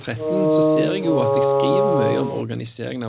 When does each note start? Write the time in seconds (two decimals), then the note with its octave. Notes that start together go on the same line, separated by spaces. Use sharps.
0.18 D#3
1.02 C#3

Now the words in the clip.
13, så ser jeg jo at jeg skriver mye om organiseringen